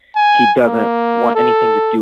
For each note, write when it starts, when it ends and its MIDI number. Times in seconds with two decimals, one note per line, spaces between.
0.16 0.54 80
0.65 1.35 58
1.36 1.95 69